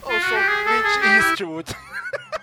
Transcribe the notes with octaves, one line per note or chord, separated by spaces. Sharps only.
F4
F#4
G4
G#4
A4
G#4
G4
E4